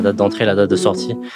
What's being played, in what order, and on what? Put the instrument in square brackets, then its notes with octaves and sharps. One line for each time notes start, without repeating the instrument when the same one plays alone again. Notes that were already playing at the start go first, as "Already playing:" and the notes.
Already playing: [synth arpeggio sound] A3
[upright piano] E4
D3
F#3
B3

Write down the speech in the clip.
date d'entrée, la date de sortie.